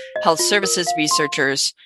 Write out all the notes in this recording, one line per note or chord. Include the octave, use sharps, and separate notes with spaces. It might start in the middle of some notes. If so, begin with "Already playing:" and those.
Already playing: C5
D#5
F4
A#4
F5
C6